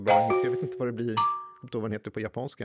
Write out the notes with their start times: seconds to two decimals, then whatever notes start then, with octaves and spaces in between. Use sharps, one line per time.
0.08 C5 D#5 F5 G5 A#5
0.30 F#4
1.17 A#5 D6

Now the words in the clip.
bra engelska. Jag vet inte vad det blir, jag kommer inte ihåg vad den heter på japanska